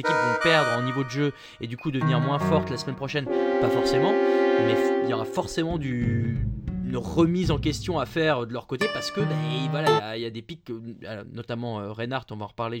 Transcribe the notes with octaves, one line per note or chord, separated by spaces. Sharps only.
D#4 A#4 B4
D#5 D6 F#6
D#7
D#3
C#4
F#2
C4 C#4 F4 G4
D3
G#2 C3
A1
F#3
B1 G#2
D5
D#3
A4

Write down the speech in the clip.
équipes vont perdre en niveau de jeu et du coup devenir moins fortes la semaine prochaine? Pas forcément, mais il y aura forcément du, une remise en question à faire de leur côté parce que ben voilà, il y y a des pics, euh, notamment euh, Reinhardt, on va en reparler